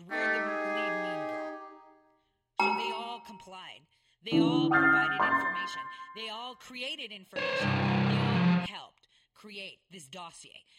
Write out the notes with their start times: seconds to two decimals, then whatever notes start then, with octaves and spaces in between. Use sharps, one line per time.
0.10 A3 D#4 G4
0.48 G#4
2.60 A#5
4.31 D3 E3
4.71 F#5 D#6 F6 G6 A6 C7
5.20 C6 G6 A6
7.36 C5 C#5
7.59 C2 G2
8.33 F3